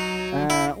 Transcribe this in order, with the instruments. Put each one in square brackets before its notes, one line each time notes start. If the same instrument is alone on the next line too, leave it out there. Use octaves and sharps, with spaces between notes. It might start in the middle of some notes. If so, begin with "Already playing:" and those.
Already playing: [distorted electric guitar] F#3 [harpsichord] D#4
[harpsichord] E4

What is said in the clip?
uh,